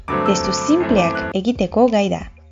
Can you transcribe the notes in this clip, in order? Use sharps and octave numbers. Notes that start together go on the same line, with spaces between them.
G2 D3 F#3 A3 C4 D6
E6
D6
D6
F#2 E3 A3 C4
D6
F#6